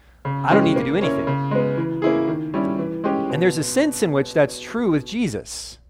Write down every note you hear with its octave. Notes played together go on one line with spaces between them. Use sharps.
C#3
E3 G#3 C#4 G4
A#3
C#4 E4 A#4 C#5
C#3
G#3 B3
E3
A#3 C#4 E4 G#4
D#3
G3 C#4 E4
E3
G#3 C#4 G4
B2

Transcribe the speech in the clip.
I don't need to do anything. And there's a sense in which that's true with Jesus.